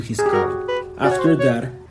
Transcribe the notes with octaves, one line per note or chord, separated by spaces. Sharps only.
G#4
G4
F#4 A#4
B4
F#4 D5
C#5
C5
C#5
C#5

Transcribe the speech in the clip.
His calling. After that,